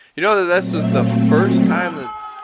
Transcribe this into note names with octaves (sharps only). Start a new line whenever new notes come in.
A#2 F#3 A3 C4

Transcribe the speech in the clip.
You know that this was the first time that